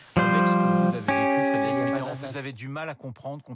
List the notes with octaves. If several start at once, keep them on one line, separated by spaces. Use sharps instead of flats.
F3 G3 C5
C#4 G4